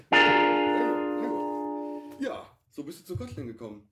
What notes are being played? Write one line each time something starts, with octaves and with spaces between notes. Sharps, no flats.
D4 F4 G#4 A#4